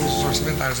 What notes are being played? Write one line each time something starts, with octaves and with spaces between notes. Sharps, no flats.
D2 D3 F3 G5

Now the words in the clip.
os orçamentários